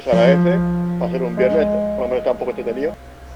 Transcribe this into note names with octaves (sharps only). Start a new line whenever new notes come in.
F3
G#3